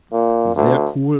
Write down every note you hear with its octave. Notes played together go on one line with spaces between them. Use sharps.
A#2
D2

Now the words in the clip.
sehr cool.